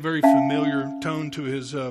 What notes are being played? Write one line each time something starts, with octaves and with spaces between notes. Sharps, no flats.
C#4 E5 F5 A5